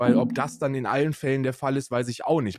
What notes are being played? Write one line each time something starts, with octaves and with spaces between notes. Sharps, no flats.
E3 A#3 B3 C#4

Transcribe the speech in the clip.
Weil ob das dann in allen Fällen der Fall ist, weiß ich auch nicht.